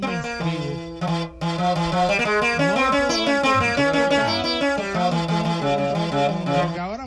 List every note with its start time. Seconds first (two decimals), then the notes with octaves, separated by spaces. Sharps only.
0.02 C4
0.07 A#3
0.24 A#3
0.40 E3
1.01 F3
1.07 E3
1.41 E3
1.58 F3
1.76 E3
1.92 F3
2.09 G3
2.19 A#3
2.25 G#3
2.42 A#3
2.59 C#4
2.76 C4
2.92 C#4
3.09 E4
3.26 C#4
3.43 C4
3.60 A#3
3.77 C#4
3.93 C#4
4.10 C#4
4.27 E4
4.44 E4
4.61 C#4
4.78 G3
4.94 F3
5.11 E3
5.28 E3
5.45 E3
5.62 C#3
5.78 C#3
5.95 E3
6.12 C#3
6.29 E3
6.46 C#3
6.55 F3
6.62 E3